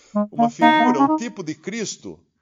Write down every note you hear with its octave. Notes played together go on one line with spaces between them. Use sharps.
G#3
A#3
A#3 D#4
A#3
B3
C#4
D#4